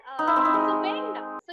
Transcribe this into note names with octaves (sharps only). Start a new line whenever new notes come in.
D#4
E4
C4
D#4
G#3